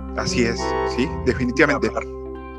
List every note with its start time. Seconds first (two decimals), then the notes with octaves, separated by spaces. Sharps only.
0.20 F#3
0.59 E4 G4 A4 B4 A#5 C#6
1.02 E2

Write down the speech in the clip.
Así es, sí, definitivamente.